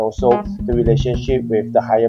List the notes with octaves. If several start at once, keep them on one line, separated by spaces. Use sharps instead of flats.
G3
G#3
G3
G#3
D#3
C#3
C3
B2
A#2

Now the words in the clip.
also the relationship with the higher